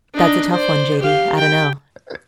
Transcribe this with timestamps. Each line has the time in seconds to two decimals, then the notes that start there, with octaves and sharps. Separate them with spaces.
0.14 D4 D#4
0.52 C5 D5
1.00 G4 F5
1.38 G5 B5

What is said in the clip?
That's a tough one, JD. I don't know.